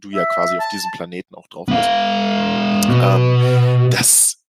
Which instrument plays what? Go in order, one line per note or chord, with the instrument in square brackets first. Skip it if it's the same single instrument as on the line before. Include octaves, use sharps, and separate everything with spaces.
[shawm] E5
A5
[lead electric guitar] B3 F5
B2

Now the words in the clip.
du ja quasi auf diesem Planeten auch drauf bist. Mhm. Ähm, das